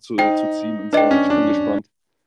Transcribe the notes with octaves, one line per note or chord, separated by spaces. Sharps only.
D#4 C5 D#5 G5
D4 B4 D#5 G5
C#4
D4